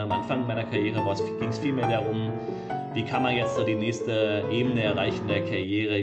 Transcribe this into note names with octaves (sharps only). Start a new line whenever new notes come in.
A#1 A#5
A#1
A#1
F#3
E3 A5
A3
A1
E3
C2 G5
A3
A#2
F#3
C#3 F#5
C#3
F1 G5
G5
F1
C#5
A3 C5
G#2
A3
A3
C#3 B4
D#2
E1
F#3
E3 C5